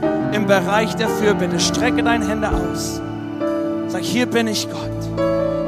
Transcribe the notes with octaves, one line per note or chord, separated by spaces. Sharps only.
D#3 D#4 G4
C3
G3
F3
F3
F3
G2 G4 A#4
F3
F3
G2
D3
G2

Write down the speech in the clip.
im Bereich der Fürbitte. Strecke deine Hände aus. Sag, hier bin ich Gott.